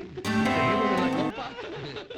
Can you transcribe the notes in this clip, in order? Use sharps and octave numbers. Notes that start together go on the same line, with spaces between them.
A3 D4 G4
B3 C4 C5 E5
A4
D#3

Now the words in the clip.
Y seguimos en la copa.